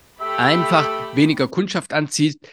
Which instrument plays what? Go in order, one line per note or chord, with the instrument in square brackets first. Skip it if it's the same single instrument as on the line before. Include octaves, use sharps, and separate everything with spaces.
[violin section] A3 G4 B5 [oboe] E5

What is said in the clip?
einfach weniger Kundschaft anzieht,